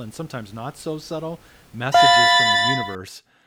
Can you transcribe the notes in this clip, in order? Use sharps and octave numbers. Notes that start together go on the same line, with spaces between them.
F5 B5 A6